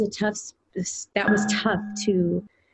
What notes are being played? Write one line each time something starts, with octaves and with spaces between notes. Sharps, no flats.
G#3